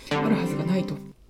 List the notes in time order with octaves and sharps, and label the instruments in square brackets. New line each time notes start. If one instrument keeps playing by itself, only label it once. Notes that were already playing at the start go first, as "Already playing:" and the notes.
[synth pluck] D3 [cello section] G3 C4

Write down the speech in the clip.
あるはずがないと。